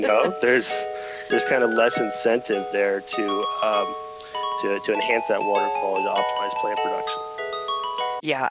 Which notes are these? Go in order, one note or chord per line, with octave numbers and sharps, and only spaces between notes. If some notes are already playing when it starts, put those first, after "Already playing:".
A4 D#5 F#5 E6
G#4 B4 D#5 F#5
G#4 B4 F#5 G#6
F#6
F#6
F#6
E6
B4 D#5 F#5
G#4 B4 F#5
G#4 D#5 F#5 D#6
C#6
C#6
C#6
A4 D#5 F#5 C#6
G#4 D#5 F#5 B5
C#6
B5
B4 E5 A5
G#5
A5
G#4 C#5 F#5 A5
G#5
A5
B4 D#5 F#5 B5
B5
A5
A4 D#5 F#5 A5
D#6
G#4 B4 E5
D#6
C#6
B5
B4 D#5 F#5 B5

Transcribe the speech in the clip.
know, there's there's kind of less incentive there to um, to to enhance that water quality to optimize plant production. Yeah,